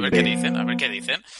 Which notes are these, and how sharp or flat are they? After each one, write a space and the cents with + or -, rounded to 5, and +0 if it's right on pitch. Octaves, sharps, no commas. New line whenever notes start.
F3 +10 B3 -35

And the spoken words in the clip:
ver qué dicen, a ver qué dicen.